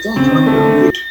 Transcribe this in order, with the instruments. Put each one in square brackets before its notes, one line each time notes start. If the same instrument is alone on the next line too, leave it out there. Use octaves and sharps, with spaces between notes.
[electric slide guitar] C#3 [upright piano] C4
[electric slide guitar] D#3
[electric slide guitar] D3 [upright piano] A3
[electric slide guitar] D3